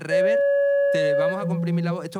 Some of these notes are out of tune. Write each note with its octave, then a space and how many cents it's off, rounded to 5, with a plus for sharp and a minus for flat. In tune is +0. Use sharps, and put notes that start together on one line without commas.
C#5 +25
E3 +40